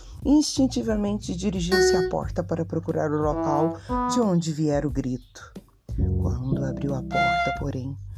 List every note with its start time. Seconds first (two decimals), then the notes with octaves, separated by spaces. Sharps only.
1.72 F#4
3.32 E3
3.89 B3
5.98 C#2 F#2
6.51 E3 G3
7.13 F5